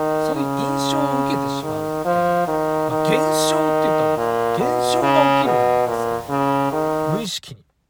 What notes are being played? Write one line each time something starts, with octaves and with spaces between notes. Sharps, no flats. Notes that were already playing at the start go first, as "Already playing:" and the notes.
Already playing: D#3
C#3
D#3
F3
D#3
D#3
A#2
B2
C#3
B2
A#2
C#3
D#3